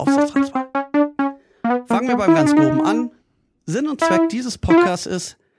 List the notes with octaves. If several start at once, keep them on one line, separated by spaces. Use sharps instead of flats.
C#4
D4
C#4
C4
C#4
D4
C#4
A#3
B3
A#3
B3
E4
D#4
D4
D#4
E4
E4
F4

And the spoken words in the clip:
Aufsichtsratswahl. Fangen wir beim ganz groben an. Sinn und Zweck dieses Podcasts ist,